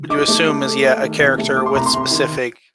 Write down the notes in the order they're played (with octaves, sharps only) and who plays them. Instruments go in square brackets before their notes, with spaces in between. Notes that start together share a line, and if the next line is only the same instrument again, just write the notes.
[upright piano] D#4 [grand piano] D6
[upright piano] A3
A3
A4
A3
D#3
C2
A3
[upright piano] A3 [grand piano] D6
[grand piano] C6
[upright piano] C2 [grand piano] A#5
[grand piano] C6
[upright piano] C3
D#3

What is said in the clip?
Would you assume is yeah a character with specific